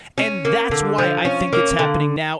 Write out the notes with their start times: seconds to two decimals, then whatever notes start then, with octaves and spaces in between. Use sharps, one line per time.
0.18 C#4
0.45 A#3
0.71 D3
0.98 F3
1.25 C#4
1.53 A#3
1.79 D3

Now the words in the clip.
And that's why I think it's happening now.